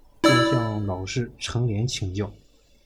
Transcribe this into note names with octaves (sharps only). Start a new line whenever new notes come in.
E4 D5 E6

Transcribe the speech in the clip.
便向老师程连请教。